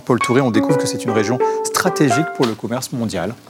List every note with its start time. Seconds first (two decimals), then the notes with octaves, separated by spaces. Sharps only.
0.21 C#6
0.55 C#4
0.69 B4
1.08 G4
1.40 A4
1.87 G4
2.10 F5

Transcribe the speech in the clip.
Paul Touré, on découvre que c'est une région stratégique pour le commerce mondial.